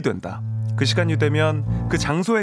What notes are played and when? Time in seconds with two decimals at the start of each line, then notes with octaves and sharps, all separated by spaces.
0.23 A2
1.64 A#1 G2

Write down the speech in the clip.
된다. 그 시간이 되면 그 장소에